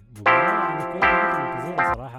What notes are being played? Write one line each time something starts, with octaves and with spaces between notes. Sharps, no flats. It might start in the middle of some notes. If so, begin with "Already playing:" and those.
F3 C4 E4 G4
F3 C4 E4 G4
F3 C4